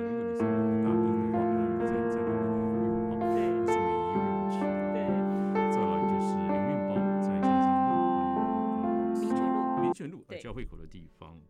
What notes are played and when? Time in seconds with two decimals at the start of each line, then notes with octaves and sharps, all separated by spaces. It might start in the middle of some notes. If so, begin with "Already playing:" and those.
Already playing: A#3
0.40 A2
0.87 F3
1.34 F4
1.80 A#3
2.27 A2
2.74 F3
3.21 F4
3.68 A4
4.15 G3
4.61 D4
5.08 G3
5.55 A4
6.02 G3
6.49 D4
6.96 G3
7.43 C4
7.90 F3
8.36 A3
8.83 F4
9.30 C4
9.77 F3